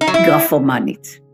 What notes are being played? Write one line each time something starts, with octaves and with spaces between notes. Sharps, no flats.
D#4
F#3
E4